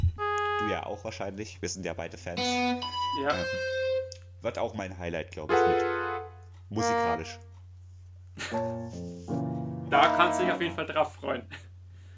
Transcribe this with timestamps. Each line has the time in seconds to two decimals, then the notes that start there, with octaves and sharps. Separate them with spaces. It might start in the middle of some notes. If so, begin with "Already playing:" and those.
0.20 G#4
2.38 B3
2.83 B5
3.31 C5
5.49 F4 G#4 A4 B4 F#5
6.78 A#3
8.51 A#2 C#5 A5
8.93 F2
9.28 A#2 C#3 E3
9.93 A#3 D#4 E4 B5 E6
10.42 F#2 F#3